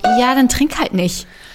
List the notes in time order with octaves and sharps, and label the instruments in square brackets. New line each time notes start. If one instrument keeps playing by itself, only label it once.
[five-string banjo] F#5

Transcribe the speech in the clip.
Ja, dann trink halt nicht.